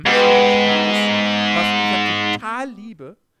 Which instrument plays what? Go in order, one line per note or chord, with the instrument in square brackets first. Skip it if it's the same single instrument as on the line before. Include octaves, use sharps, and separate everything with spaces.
[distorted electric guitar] G#2 [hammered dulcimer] B3 G4 F#5